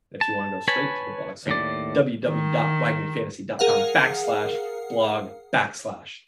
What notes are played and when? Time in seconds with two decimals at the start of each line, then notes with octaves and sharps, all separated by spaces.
0.21 A5
0.68 B4 C#5 G#5 A5 B5
1.47 D#2 A2 D5
2.25 D#3
3.59 G#4 A#4 F5 F#5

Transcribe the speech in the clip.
If you want to go straight to the blog site, www.wagmifantasy.com backslash blog backslash.